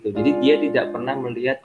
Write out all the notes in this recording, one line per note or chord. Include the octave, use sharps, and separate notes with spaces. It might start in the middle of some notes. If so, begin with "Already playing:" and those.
G#3 D4 F4 G#4